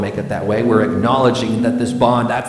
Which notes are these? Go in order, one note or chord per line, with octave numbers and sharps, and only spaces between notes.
C#3 F3 G#3
B4
G#4
B3
C#3 F3 A#3
B3
C#4
A#2 F#3 A#3
A#3
B3
C#3 F#3 A#3